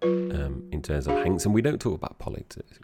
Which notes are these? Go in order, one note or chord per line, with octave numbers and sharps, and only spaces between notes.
F#3 F4 B4
D4 F#4 G#4 F5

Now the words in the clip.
um, in terms of Hanks, and we don't talk about politics